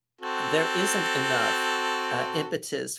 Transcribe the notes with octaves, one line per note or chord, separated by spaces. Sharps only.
C4 F#4 A4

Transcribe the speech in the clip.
there isn't enough uh, impetus